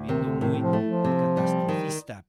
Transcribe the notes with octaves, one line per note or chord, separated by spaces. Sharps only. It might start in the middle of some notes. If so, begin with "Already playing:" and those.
Already playing: D2
C3 D#3
D3
A2 D#3
F3
A3
F3
C3
G3
D#3